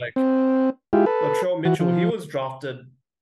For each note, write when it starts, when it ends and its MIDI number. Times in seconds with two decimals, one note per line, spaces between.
0.16 0.70 60
0.93 1.05 56
0.93 1.05 64
0.93 1.05 65
0.93 1.05 67
1.06 1.42 69
1.06 1.42 71
1.65 1.75 52
1.65 1.75 66
1.80 2.10 53